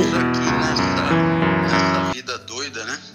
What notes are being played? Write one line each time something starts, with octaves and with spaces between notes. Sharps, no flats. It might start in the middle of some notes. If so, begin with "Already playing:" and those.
Already playing: E2 B2 E4
B2
C#2
F#2
E3
F#2
F#2